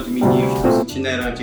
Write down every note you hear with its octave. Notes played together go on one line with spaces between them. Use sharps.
D2 C3 G3
A#2 A3 C4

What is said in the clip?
de Ministros itinerante